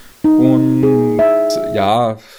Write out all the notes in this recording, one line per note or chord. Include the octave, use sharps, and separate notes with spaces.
D#4
G#4
E5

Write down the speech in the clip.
Und ja,